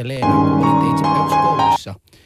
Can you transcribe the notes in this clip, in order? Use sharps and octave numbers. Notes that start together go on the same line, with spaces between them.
G2 D#3 G#3 C#4 G#5 C6
A#5 C#6
G#5 C6
G#5 C6
G5 A#5